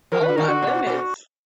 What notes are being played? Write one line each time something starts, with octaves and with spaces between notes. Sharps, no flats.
F3 A#4
D#3
B4
D3
B2 D#3 A#4
D3 F#4
A#2
B2
B2